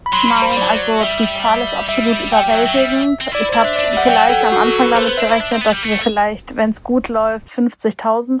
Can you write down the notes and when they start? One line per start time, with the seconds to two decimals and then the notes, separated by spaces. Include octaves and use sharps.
0.06 B5
0.12 F#3 C6
0.28 B5
0.35 G3
0.42 C5
0.51 G3
0.57 F#3 D5
1.01 G3 E5
1.45 E5
1.89 G3 E5
2.32 A3 G5
2.43 G3
2.55 F#3 E5
2.66 F#3
2.76 G3 E5
3.21 C4
3.32 E4 D5
3.49 C5
3.53 E4
3.64 D4 E5
3.76 D5
3.79 D4
3.86 E5
3.93 G3 F#5
4.08 F#3 G5
4.19 F#5
4.29 A4
4.41 A4
4.52 F#4
4.67 A4
4.81 B4
4.95 A3 C5
5.07 B3
5.17 D4 E5
5.29 E4
5.40 D4
5.51 C4
5.61 B3
5.72 G3
5.83 A3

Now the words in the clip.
Nein, also die Zahl ist absolut überwältigend. Ich habe vielleicht am Anfang damit gerechnet, dass wir vielleicht, wenn es gut läuft, 50.000